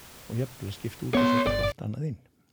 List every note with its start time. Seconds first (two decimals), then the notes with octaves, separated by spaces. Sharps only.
1.14 B3 C#5 C6
1.47 G1 D5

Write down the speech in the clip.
og ég vil skipta út og setja eitthvað allt annað inn